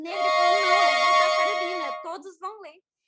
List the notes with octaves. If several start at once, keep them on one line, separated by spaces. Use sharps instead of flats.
D#5 F5 C#6